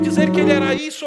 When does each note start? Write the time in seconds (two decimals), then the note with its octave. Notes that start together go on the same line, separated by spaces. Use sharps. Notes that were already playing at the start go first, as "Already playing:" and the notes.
Already playing: G#2 F#3 E4
0.17 F#3
0.35 F#4
0.39 G#2 G#4